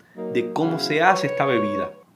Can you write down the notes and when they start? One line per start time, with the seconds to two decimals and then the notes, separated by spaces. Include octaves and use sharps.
0.16 F#3 A#3 D#4
0.61 C#3 F#3 B3 E4 F5 F#5
1.04 B4 C#5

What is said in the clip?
de cómo se hace esta bebida.